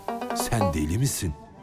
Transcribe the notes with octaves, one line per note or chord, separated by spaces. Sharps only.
A#3
B3
A#3
B3
C#4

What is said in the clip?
sen deli misin?